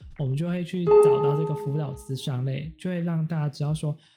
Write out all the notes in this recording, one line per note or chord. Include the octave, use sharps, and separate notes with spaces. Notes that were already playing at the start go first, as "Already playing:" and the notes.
G#4 A5